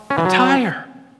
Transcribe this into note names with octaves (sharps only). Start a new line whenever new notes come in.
C#4
E3
F#3